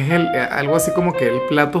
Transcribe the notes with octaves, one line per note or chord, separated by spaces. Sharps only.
F5
D#5
C5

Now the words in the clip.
es el, algo así como que el plato